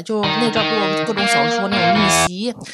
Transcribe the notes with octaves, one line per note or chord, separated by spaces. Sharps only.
D#3
D#3
A#3
A#3 F4
E3 B3